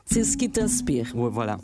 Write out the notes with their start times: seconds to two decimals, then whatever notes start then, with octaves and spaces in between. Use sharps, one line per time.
0.11 C#4
0.60 B3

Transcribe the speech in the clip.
C'est ce qui t'inspire Ouais, voilà.